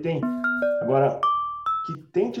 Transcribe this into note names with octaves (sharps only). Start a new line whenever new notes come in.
B3
F6
D5
D6
E6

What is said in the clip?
tem. Agora, que tente